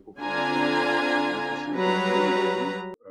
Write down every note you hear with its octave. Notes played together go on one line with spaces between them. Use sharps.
D3 C4 D4 F4 G#5 A#5
F#3 G3 B4 A#5